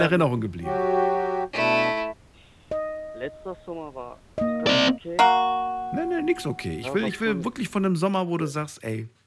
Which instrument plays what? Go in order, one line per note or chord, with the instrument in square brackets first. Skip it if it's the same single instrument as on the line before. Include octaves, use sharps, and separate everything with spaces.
[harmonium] F#3 F#4 G4
[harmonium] B2 D4 [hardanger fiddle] A3 E4
[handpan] D#5
A#3 D#5
[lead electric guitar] C4 D5
[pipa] A#3 F#4